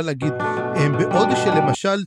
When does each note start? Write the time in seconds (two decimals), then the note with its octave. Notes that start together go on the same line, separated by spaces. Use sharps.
0.22 B2
0.40 A3 D4
0.57 B2
0.76 A3 D4
0.93 B2
1.11 G3 D4
1.30 B2
1.47 G3 D4